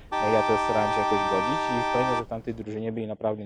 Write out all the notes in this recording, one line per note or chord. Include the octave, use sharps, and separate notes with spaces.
D#4 G4 G5 A5 D6